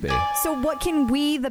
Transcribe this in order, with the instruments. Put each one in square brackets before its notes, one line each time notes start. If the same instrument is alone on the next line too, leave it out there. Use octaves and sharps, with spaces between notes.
[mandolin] D5 G#5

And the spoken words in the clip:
be. so, what can we, the